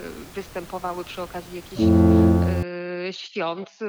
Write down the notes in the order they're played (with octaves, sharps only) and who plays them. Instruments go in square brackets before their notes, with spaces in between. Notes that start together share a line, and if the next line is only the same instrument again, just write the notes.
[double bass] F2 [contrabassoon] A2